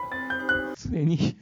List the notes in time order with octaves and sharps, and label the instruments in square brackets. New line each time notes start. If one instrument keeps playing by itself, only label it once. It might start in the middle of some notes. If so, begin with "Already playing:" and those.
Already playing: [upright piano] B5
[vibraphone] C4 [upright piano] A6
[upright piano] G6
[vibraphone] D#4 G4 C5
[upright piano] F#6